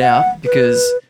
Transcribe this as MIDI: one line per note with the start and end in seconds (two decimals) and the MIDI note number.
0.02 0.29 78
0.45 0.96 71